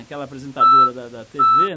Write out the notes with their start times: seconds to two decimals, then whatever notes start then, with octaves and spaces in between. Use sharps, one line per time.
0.60 E6
1.39 E6